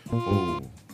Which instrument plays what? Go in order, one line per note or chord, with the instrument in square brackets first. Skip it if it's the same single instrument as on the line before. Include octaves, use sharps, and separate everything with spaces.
[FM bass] A#2 [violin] F4
[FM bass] G#2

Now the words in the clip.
ou hum,